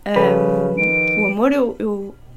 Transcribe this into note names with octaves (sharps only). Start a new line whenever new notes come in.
C#3 F3 A4 B4 B5
D#3 D7